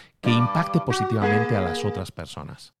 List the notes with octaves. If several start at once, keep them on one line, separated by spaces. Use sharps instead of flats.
G2 D5
F#4
A#3 G#4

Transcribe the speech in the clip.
que impacte positivamente a las otras personas.